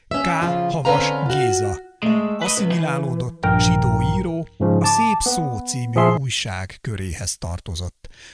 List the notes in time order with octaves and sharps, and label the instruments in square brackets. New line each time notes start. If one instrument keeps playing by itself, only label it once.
[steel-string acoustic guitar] C#4 E5
C#3 F3 F4
D3 C4 C#4 B4 F5 A#5
F4 F#4
[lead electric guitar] G#3 [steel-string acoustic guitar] A3 E5
[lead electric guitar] B4 D#5
[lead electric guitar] C#2 [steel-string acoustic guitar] B4
[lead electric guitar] E3
[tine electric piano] A#1 G2 A#4 G5 A#5
G#2 C#3 F3
A5 D6
B3
A#2 F3 G#4 E5 C6